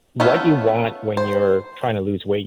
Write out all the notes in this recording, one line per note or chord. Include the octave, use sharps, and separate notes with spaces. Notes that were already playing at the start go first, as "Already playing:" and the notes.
A3 B3 C#4 F4 E5
C5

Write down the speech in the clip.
what you want when you're trying to lose weight.